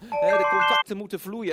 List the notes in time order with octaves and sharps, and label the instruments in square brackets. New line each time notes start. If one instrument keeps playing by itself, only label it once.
[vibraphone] D5 [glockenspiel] A5
[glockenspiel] D6 G6 C7
C6
F#6 C7 E7 G7